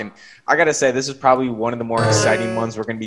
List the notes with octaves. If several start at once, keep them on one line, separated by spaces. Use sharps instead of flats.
A#2
A2
G#2
G#3
F#3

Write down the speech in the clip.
And I gotta say, this is probably one of the more exciting ones we're gonna be